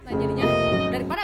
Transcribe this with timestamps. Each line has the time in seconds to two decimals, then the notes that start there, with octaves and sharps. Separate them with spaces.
0.10 F1 F2 C#3
0.40 F2 C3 F3 A#3 F4 D#5
0.70 G#1 G#2 F#3 C#4